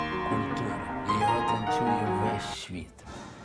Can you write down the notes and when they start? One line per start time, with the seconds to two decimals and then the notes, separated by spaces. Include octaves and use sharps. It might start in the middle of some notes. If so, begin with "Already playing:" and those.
Already playing: D#2 C6
0.11 F#3
0.30 C#3
0.50 D#2
0.70 F#1
0.89 C3
1.09 F2 C6
1.21 G#5
1.27 F3 A#5
1.48 A#1 A#5
1.67 D#3 F#5
1.87 G#2 G#5
2.06 F#3
2.25 C#2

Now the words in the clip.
культури. І його танцює весь світ.